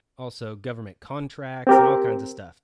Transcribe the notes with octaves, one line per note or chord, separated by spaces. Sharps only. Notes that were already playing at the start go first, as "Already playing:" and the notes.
C4 G4 A#4